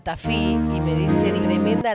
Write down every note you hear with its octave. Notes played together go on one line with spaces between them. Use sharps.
D#2 D#3 A#3
F#2 F3 G#3 D#4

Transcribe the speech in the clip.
Tafí y me dice, tremenda